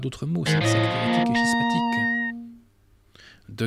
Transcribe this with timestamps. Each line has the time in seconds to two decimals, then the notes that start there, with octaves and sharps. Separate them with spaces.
0.46 G#2 D#3
0.61 A2 F3 D#5
1.00 A#3
1.35 A#5